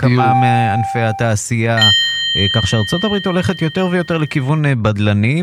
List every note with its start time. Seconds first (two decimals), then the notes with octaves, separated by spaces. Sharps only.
0.19 G5
1.77 A#6 G7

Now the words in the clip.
כמה מענפי התעשייה, כך שארצות הברית הולכת יותר ויותר לכיוון בדלני.